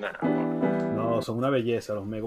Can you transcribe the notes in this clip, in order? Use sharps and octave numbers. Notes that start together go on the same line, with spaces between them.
E3 B3 D4 G4
E3 G3 B3 E4